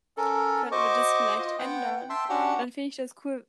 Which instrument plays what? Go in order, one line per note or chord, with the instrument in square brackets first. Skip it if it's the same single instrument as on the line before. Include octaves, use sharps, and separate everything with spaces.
[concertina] C#4 A4 A#4
F#4 C5 D#5 C#6 D6
F4 D#5
B3 F#5 G5
E5 G5 A5 C6
C#4 D4 F#4 G4 F#5